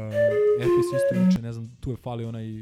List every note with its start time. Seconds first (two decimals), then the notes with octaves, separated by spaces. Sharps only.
0.12 D5
0.30 G#4
0.63 F4
0.92 C#5
1.13 F#3